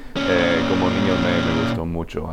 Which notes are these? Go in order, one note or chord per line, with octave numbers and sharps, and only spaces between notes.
A#2 C#4